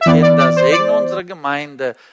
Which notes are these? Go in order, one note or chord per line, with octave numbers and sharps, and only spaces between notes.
E5
E3 B3 D5
D5
D5
C5
D5